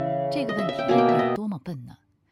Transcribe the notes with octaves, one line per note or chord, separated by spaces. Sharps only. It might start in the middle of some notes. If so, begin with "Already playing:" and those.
Already playing: C#3 E3 E5
D#5
E5
E5
G5
B2 A#3 G#5
G5
E5
D#5